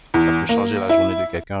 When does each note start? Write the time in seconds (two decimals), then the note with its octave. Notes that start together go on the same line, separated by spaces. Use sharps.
0.14 E2
0.49 A#3
0.89 E4